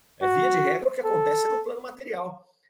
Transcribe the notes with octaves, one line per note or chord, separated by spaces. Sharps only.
F#4
A4